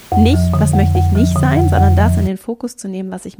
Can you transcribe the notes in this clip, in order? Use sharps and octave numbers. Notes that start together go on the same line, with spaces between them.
F2
F3
D3
F2
F2
F3
D3
F2
F2
F3